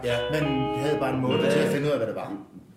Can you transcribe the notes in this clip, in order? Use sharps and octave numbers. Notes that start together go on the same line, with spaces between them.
B4
D#4 G#4
F#3 A3 A#4